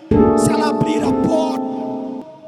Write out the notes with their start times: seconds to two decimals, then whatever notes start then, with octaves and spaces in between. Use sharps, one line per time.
0.11 A3 A#3 D4 F#4 G#4 A4
1.04 C4 A4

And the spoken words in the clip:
se ela abrir a porta.